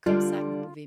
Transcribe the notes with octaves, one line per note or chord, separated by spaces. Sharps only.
D3 G3 D4 F4